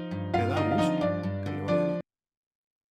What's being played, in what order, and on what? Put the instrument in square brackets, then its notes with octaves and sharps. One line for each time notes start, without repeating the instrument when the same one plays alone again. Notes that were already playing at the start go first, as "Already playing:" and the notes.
Already playing: [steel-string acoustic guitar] F3 [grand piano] D#4
[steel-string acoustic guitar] G2
[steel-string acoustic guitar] G2 [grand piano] F4 F5
[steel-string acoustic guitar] D3 [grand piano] D#4 D#5
[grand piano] F5
[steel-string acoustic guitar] F3 [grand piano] D#4 D#5
[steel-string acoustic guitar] G2 [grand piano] D4 D5
[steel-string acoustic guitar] G2
D3
[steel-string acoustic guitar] F3 [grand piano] D4 D5